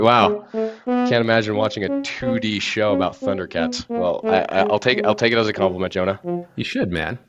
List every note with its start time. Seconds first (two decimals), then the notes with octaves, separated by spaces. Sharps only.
0.21 G#3
0.54 A3
0.88 B3
1.55 C4
1.88 C#4
2.22 C4
2.90 C#4
3.22 C4
3.56 B3
3.90 A#3
4.24 A3
4.58 G#3
4.91 G#3
5.57 F#3
6.24 F3